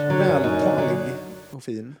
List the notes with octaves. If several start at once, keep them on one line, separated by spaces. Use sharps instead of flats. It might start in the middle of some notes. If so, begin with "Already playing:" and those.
Already playing: D3
F#3
F#2
F#2 D#4
D3
F#3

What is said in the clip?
vältalig och fin.